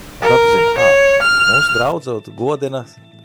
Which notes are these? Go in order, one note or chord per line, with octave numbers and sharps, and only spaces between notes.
A#4
C#5
F6